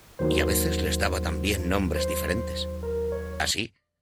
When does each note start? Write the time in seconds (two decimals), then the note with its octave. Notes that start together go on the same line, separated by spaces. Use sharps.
0.19 D#2 D#3 F#3 C5
1.96 C5
2.83 A#4
3.12 C#5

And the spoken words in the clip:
y a veces les daba también nombres diferentes. Así,